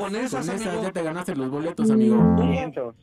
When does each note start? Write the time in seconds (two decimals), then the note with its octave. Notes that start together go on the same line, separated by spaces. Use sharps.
1.80 A3
2.19 F2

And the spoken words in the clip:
con esas, ya te ganaste los boletos, amigo. Hugo,